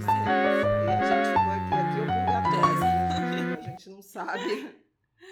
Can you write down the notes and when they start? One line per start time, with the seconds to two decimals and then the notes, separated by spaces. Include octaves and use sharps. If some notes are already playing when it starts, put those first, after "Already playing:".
Already playing: G#2
0.08 A5
0.26 G#3 C#4 F#4 C#5 F#5
0.44 D5
0.63 G#2 D5
0.88 F#5
0.99 G#3 C#4 F#4 C#5
1.11 F5
1.35 F#2 A5
1.72 D3 F3 G#5
2.08 F#2 F#5
2.27 G#5
2.45 D3 F3 B5
2.63 C#6
2.81 F2 F#5
3.18 F3 B3